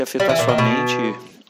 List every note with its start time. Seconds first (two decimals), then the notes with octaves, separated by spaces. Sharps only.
0.20 G3
0.29 E3
0.39 A#2
0.49 D#3
0.58 B2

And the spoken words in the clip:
e afetar sua mente,